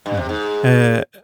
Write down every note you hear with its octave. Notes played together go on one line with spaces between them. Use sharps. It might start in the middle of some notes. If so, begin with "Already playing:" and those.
G2
C3
G#2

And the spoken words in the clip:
Mhm. uh,